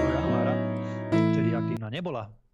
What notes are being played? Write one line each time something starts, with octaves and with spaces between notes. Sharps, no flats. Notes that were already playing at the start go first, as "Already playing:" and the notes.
Already playing: D#2 C#3 G#3 C#4 D#4 E4
A2 F#3 B3 F#4
A2 E3 A3 E4